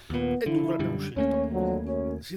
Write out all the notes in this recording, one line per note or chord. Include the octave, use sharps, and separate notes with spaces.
D#2 A#2 B3
D3 F3 E4
F#2 D3 G3
D#2 A3 A#3 C#4
F2 D3 F#3
F#2 C#4